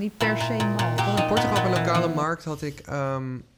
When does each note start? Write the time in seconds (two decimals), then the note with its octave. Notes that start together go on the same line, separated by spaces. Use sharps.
0.20 A#2 E4
0.40 A#2
0.60 A#2
0.79 A#2
0.98 A#2 G4
1.17 A#2 D#4
1.37 A#2 B3
1.56 A#2 B3
1.76 E3
1.95 E3